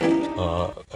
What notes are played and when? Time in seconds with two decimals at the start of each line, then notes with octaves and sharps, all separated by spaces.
0.01 E2 C#3 E3 G3 D#4
0.11 D#4
0.22 D4
0.32 D#4